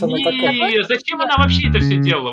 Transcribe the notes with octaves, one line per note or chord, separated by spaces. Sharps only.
F2
D2
C#3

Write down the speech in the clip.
Она такая... Не, зачем она вообще это все делала?